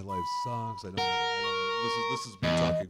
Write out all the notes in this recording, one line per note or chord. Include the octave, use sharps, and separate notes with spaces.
B5
A#4 F#5
C#6
E2 D#5